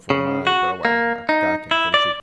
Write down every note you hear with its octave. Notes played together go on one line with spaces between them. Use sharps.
C#3
F#4
A#3
D#4
E4
D5